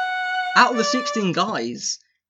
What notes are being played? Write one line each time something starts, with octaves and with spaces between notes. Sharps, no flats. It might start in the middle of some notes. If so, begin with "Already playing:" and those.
Already playing: F#5
D5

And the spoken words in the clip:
out of the sixteen guys,